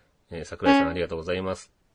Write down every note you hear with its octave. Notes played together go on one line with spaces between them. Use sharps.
C#4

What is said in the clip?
えー桜井さんありがとうございます。